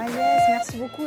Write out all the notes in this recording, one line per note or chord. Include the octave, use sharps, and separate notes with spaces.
F5